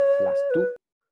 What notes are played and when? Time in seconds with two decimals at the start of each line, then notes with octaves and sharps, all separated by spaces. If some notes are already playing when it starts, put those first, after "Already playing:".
Already playing: C#5
0.51 B4